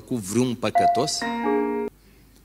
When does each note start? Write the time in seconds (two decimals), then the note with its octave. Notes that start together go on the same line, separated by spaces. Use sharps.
0.75 F5
1.22 A#3 A#6
1.44 D4 G#4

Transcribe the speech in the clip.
cu vreun păcătos?